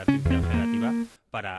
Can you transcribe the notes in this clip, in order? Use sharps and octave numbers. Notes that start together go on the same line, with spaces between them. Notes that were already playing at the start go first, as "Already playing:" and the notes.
C#3 C#4
E2
C4
E2
A#3